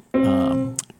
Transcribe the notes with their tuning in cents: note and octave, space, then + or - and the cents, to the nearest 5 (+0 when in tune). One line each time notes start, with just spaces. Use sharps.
C4 +25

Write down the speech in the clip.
Um,